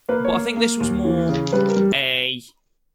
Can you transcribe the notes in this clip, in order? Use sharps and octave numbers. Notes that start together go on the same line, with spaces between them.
A#3 B4
C#5
A#3
A#3
D#2
E3
C#3
G3 B4
A#4
G3